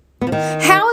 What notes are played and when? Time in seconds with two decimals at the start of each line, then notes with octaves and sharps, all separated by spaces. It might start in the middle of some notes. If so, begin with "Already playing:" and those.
0.21 B3
0.27 F3
0.32 D#3